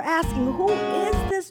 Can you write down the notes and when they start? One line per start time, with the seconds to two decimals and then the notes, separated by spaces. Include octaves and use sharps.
0.23 A#2 G#3
0.68 G#3 C#4 F#4
1.13 A#2 F#3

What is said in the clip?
asking, Who is this